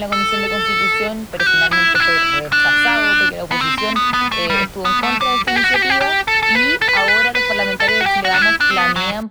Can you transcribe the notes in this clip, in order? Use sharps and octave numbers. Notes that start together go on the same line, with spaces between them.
A4
G4
F#4
E4
D4
E4
D4
B3
C4
C4
B3
B3
A3
G3
B3
A3
G3
F#4
G4
F#4
G4
F#4
G4
G4
A4
A4
B4
A4
B4
A4
B4
B4
A4
B4
F#4
G4
F#4
D4
E4
D4
C4
B3
F#3